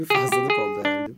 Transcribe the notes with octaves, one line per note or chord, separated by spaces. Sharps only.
G#4
G4
G4
G#4
D4